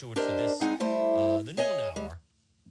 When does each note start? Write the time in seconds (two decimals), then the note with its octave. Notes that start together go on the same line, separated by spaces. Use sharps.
0.16 D4 G4 A#4 C5 D5 D#5
0.61 G2 G#3 C4 D#4 F#5 G#5
0.80 G3 A3 E4 C5
1.57 G#4 C#5 D#5 G#5
1.96 G3 G#3